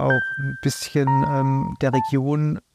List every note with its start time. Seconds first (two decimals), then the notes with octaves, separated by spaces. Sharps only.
0.10 G6
1.07 A#5
1.93 A5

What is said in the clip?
auch ein bisschen ähm, der Region